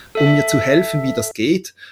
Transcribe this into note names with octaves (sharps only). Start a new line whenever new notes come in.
A4 E5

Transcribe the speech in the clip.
um mir zu helfen, wie das geht.